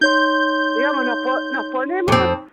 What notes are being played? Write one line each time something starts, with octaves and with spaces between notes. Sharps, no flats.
D#4 C#5 C6 G6
F2 C4